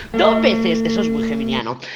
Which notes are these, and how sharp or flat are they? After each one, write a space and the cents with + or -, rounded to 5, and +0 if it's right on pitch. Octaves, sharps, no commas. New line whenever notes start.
A3 +45